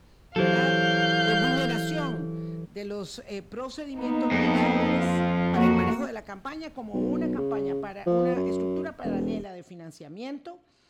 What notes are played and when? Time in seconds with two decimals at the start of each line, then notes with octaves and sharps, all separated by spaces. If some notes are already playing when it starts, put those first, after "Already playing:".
0.36 E3 F#3 G4 A4 C5 F5 G6
3.99 A#3 B3 D#4
4.31 F2
5.00 F4
5.55 A#3 F#4
6.94 B1
7.38 C#3
8.07 F3
8.35 F#2
9.05 E1